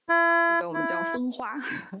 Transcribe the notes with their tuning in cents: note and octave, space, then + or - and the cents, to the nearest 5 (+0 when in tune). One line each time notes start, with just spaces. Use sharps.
E4 +40
E4 +10